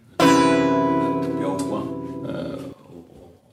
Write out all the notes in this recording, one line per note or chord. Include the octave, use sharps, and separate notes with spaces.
F#2 C3 E3 E4 B4